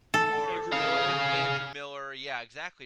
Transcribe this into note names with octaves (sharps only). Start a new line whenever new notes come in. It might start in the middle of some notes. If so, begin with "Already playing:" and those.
A4
G#4 F5